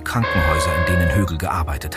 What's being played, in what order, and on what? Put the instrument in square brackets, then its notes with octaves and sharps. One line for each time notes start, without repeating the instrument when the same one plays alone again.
[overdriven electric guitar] C5 C#5